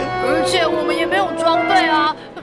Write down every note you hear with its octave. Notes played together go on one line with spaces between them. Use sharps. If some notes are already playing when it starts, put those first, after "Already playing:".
Already playing: F#4
C5
F4 A#4
B4
C#5
E4 D5
E5
E5
F5
F#5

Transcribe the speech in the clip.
而且我们也没有装备啊！